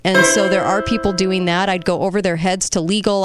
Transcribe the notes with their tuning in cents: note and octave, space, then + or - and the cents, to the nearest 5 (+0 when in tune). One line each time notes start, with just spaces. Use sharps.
E4 +0 C5 +15